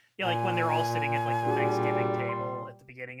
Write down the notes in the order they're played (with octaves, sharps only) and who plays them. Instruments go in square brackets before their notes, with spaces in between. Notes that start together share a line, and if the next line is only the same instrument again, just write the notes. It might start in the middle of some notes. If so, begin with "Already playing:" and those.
[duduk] A#2 [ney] G#5
[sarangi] G3 [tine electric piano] D4 F#4 G#4
[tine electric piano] C6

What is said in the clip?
you know, like when they're all sitting at like the Thanksgiving table at the beginning